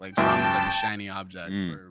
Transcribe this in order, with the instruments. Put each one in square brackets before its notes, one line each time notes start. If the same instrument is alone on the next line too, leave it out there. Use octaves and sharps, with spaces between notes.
[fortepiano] C#2 F#2 E5 [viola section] G5 A5